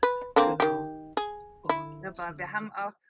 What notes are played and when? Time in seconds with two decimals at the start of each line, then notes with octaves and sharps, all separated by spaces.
0.03 B4
0.36 D3 A#3 C4
0.60 D#3 G4
1.17 G#4
1.69 E4